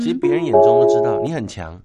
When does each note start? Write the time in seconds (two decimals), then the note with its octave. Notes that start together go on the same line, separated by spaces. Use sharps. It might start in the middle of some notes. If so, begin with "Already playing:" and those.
0.23 F4
0.53 G#4 C#5 E5 G#5
0.82 F4